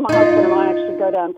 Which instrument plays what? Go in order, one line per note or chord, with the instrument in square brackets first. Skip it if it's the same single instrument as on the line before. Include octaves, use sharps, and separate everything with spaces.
[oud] D#4 F4